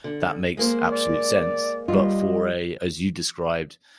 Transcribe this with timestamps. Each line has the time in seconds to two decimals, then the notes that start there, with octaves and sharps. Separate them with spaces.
0.04 D3
0.57 G#3 A#3 C5
0.92 D5
1.88 G3 F4 D#5